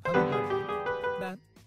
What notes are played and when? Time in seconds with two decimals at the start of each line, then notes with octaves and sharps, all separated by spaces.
0.05 C5
0.14 D3 G3 B3 D4 B4
0.32 G#4
0.50 G4
0.69 G#4
0.86 B4
1.04 B4